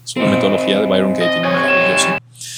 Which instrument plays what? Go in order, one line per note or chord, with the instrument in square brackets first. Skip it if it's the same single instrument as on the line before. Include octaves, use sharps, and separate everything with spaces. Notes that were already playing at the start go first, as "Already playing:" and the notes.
[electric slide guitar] C4 D#4
[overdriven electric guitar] D#5
[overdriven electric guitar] G3 G#5 [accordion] C#5
[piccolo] E7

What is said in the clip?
Es una Ajá. metodología de Byron Katie maravillosa.